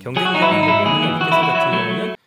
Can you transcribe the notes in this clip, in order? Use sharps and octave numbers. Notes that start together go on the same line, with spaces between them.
F#3 G#4
F#4
F#3 D#4
E4
G#2 D#4
D#4
F#3 E4
D#2 G#4
E3
E3 F#4
E4
E3
F#4
F#3 E4
F#3 A3
A3